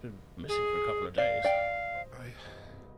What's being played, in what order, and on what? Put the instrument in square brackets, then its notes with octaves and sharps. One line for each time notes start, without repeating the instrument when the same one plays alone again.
[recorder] G#4
[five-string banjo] D5 [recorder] F5
[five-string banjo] D5 G5